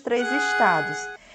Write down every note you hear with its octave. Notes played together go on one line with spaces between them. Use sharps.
G#4 F#5